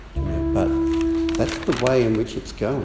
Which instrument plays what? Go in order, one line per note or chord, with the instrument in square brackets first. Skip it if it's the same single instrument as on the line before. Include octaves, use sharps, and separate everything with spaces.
[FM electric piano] C#2 [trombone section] E4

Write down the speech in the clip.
you know, but that's the way in which it's going.